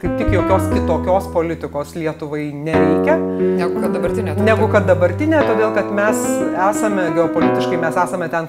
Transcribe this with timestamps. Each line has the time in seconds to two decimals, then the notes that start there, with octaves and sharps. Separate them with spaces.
0.05 A2 C4
0.22 D#4
0.28 G2
0.39 G2 E4
0.49 F#2
0.55 D#4
0.71 E2 B3
2.73 F#2
3.40 F#3
3.63 F#3
3.76 A3
3.85 G3
4.07 G2 F#3
4.40 G3
5.40 A2
6.08 B3
6.24 C4
6.41 D#4
6.57 D#4
6.75 D#4
6.91 D#4
7.08 E4
7.24 D#4
7.36 D#4
7.41 B2 C4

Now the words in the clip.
kaip tik jokios kitokios politikos Lietuvai nereikia. Negu kad dabartinė. Negu kad dabartinė, todėl kad mes esame geopolitiškai, mes esame ten,